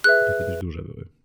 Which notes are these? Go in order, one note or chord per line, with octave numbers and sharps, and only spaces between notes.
G#4 B4 E5 F#6